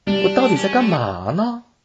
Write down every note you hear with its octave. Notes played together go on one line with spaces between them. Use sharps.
G3 D4
C#4
A3